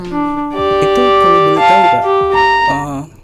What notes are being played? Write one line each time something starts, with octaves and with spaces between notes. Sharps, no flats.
D4
G4 D5
F5 A5
G4
A#5